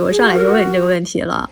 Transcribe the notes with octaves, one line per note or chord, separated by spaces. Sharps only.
G#4
F#4
A#4
F#4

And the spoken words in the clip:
我上来就问你这个问题了。